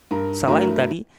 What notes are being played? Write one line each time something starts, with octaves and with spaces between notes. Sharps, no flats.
G2 A#4
D3 F#3 A3 A#4